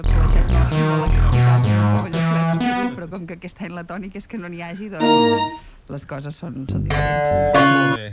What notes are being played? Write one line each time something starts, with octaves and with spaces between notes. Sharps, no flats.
E1
D1
B1
D#3
E1
B2
G#2
E3
B3
A#3 D#4 E4 A#5
G1
D3
F#1
C#3 F4 B4 C#5